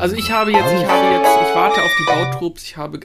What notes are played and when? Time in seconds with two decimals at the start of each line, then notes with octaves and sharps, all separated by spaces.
0.18 E6
0.54 F4 A4 C5
0.89 C#4 G4 A4 B4 D5 G#5 A5
1.24 C#4 E4 G#4 F#5
1.70 D6 A#6
2.07 C3 B4 D5 F#5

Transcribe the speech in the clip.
Also ich habe jetzt, Kabel ich habe jetzt, ich warte auf die Bautrupps, ich habe